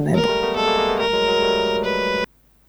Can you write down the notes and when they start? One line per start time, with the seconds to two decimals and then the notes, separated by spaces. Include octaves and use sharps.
0.14 F#3 G#3 A#4
0.29 G3 A3
0.43 A3 B3
0.56 G#3 A#3 A4
0.67 G#3 A#3
0.78 G#3 A#3
0.89 A3 B3
0.99 G3 A3 A#4
1.13 F#3 G#3
1.28 F#3 G#3
1.42 G3 A3
1.84 B4